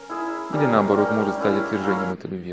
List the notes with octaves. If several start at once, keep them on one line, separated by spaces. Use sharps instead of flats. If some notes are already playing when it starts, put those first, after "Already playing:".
Already playing: C#4 A#4
E4 G#4 E5
G3 C#4 G4 A#4
G3 C#4 G4 A#4
C#4 E4 A#4 F5
C#4 E4 A#4 F5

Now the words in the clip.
Или наоборот, может стать отвержением этой любви.